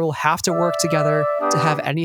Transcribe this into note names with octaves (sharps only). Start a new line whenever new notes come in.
D5 E5
B3 D4 G4 D#6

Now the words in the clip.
will have to work together to have any